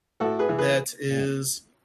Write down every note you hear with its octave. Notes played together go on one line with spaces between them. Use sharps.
A2 F#4 A4
G#4 B4
E3
G#4 B4